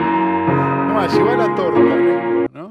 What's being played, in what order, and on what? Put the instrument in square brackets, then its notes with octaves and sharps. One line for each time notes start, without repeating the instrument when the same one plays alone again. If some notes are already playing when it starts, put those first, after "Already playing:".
Already playing: [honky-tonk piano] F#2 E3 A#3
F#1 F#2 C#3
A#2 G#3 D#4 G#4
A#2 A#3 C#4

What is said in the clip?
Toma, lleva la torta, Rengo, ¿no?